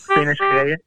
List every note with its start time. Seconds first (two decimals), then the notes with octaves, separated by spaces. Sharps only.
0.09 G4
0.40 G4